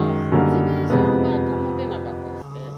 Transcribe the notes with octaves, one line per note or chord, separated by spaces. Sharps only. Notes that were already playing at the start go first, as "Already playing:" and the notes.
Already playing: F#2 D#3 G#3
F#2 D3 G3 A#3 D#4
F2 C3 F3 G#3 B3